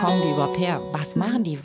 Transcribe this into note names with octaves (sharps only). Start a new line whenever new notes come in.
F#3 F#4 B4